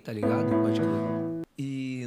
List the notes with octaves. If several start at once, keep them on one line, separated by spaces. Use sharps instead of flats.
A2 B3
A2
E3
E3